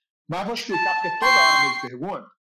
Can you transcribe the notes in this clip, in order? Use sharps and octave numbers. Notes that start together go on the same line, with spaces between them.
A5
G5 C6 C#6 C7